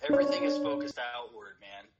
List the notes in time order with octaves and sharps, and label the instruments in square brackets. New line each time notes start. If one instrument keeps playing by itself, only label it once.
[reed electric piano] D4 C#5